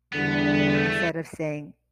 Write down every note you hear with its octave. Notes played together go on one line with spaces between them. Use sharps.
E2 D3 G3 B3
B3
B3
A3